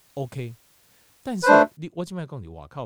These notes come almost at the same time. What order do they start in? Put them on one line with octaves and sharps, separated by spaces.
B4 C5 D4 A3